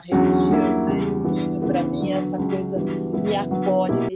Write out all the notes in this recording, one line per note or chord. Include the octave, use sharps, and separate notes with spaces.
E2 D3 F#3 C#4 F#4
G2 F#3 A#3 E4
E2 C#3 G3
G2 E3 B3
D2 C#3 E3 B3
D3 F#3 B3
C#2 C#3 F#3
G2 E3 G3 B3 F#4
F#2 C#3 E3 B3 E4
D3 F#3 B3
B2 A#3 E4 G4